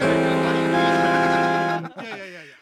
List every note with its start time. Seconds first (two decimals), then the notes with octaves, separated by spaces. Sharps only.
0.02 E3 G3 G#3 C4 A4 C#5
0.73 F4 G#5